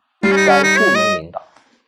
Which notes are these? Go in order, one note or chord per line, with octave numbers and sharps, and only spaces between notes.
G3 F4
C#4
D#4
C#4
D#4
C#5
D#5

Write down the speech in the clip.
该部门领导，